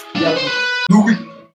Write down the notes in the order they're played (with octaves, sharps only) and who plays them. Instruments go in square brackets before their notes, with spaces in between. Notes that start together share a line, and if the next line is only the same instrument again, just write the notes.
[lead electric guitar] D4
B4
C5
B4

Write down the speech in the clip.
Яг нүгэл